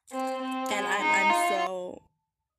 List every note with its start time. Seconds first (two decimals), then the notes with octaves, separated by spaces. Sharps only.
0.12 C4
0.41 C4
0.71 G#3
1.00 D#4
1.30 F4